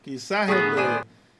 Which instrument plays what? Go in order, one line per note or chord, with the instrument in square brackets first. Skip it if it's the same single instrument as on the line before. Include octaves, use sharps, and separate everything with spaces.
[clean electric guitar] A2 D#3 B3 [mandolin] G#4
[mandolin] D4 C5 G#5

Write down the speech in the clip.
Quizás el de.